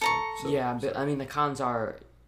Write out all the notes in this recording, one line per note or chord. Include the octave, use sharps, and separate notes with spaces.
A4 A#5 C#6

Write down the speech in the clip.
So, so yeah, but I mean the cons are,